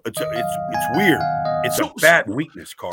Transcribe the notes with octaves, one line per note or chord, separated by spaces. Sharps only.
D#3 D#5
F5
F#3
B3
G#5
D#3 F#5
D#3 F5
B3 D#5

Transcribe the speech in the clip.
It's a, it's it's weird. It's so, a bad weakness, Carl.